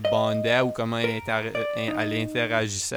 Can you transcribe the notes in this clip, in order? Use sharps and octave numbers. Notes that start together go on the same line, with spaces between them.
D#5
A#4
D5
D#4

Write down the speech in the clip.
bondait ou comment elle, inter- elle interagissait